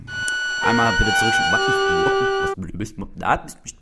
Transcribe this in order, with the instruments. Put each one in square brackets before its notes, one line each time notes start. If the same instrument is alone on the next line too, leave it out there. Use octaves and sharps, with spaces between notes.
[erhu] F#6
[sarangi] A#4
G5
G4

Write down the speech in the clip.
Einmal bitte zurück. Was ist morgen? Was ist